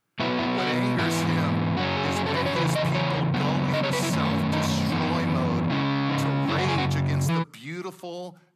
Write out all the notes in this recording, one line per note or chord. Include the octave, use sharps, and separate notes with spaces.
B2 F#3 B3 E4
E4
F#4
G#2 E3 B3 E4
F#2 C#3 F#3 C#4 F#4
G#4
G#4
A4
B4
C#5
E2 C#3 E3 B4
D#5
C#5
C#3 F#3 B3
D#5
C#5
B4
E4
F#2 D#3 A3 C#4
D#4
F#2 E3 B3 D#4
C#3 G#3 C#4 E4
D#4
F#2 C#3 F#3 E4
F#4
G#4
F#4
E3